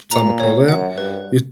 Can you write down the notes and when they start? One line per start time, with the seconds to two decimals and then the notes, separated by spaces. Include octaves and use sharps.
0.11 A#2 A#5
0.40 C#5
0.68 F#2 F#5
0.98 G2 B4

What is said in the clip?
sama prodaja i